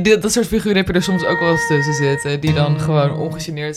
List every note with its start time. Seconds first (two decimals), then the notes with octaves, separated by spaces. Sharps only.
1.04 A#4
2.47 D#3